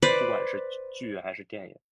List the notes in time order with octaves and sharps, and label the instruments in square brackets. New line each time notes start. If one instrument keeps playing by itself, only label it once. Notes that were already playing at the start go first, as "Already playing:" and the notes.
[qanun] B4 C5 D5